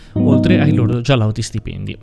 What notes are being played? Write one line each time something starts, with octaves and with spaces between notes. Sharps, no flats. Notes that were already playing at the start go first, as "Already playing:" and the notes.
G#2 F#3 B3 D#4
D#4
G#2 F#3 B3